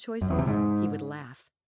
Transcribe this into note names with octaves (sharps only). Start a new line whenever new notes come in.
F#2
E2
C3
G#2